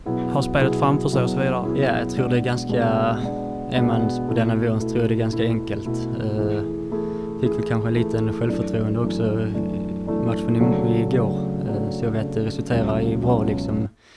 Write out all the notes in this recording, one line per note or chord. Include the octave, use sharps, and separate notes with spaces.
B2 F#3 B3 E4 G#4
B2 F#3 B3 E4 G#4
B2 F#3 B3 E4 G#4
B2 F#3 B3 E4 G#4
B2 G#3 B3 D4
B2 G#3 B3 D4
B2 G#3 B3 D4
B2 G#3 B3 D4
B2 A3 E4
B2 A3 E4
B2 A3 E4
B2 A3 E4
E3 A3 E4 G#4
E3 A3 E4 G#4
E3 A3 E4 G#4
E3 A3 E4 G#4
F#2 E3 A3 D4
F#2 E3 A3 D4
F#2 E3 A3 D4
F#2 E3 A3 D4
C#3 F#3 A3 D4
C#3 F#3 A3 D4
C#3 F#3 A3 D4
C#3 F#3 A3 D4
C#2 B2 F#3 C#4
C#2 B2 F#3 C#4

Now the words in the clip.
ha spelet framför sig och så vidare? Ja, jag tror det är ganska, är man på den nivån så tror jag det är ganska enkelt. Uh, fick väl kanske en liten självförtroende också i matchen igår. Uh, jag vet, att det resulterar i bra liksom